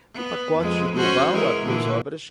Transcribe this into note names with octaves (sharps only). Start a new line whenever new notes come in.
B3
F2 G#3
C#4 F#4 C5
E3 G#3 A#4
A#2 D3 E3